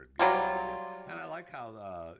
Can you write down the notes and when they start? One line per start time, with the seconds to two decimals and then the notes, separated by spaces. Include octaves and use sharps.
0.19 F#3 G3 F4